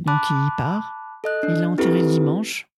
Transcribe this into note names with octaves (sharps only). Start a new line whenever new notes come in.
A5 B5 D6 F#6
A4 D#5 F#6
D4
C4 E4 G4 A4 B4